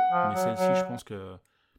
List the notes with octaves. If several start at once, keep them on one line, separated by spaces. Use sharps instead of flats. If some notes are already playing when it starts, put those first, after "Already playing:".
Already playing: F#5
F3
F#3
F#3